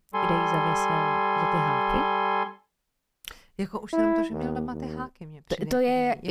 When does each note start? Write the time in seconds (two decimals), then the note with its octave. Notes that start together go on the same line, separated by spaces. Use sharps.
0.14 G3 A4 G#5 C6
3.93 E4
4.31 D#2
4.73 D#2